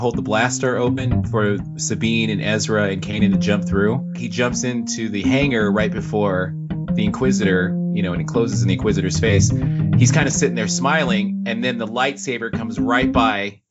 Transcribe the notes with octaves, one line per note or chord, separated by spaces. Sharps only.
C3
C3
A#2
G2
A#2
D#3
F3
G3
F3
A#3
C4
A#3
G3
F3
D#3
D#3
F3
A#3
G3
F3
D#3
C3
A#2
C3
F3
D#3
F2
G2
A#2
C3
D#3
G2
A#2
C3
D#3
F3
G3
A#3
C4
C4
C4